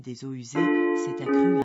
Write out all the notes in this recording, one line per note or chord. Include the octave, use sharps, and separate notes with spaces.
D4 F4 A4
C#4 G#4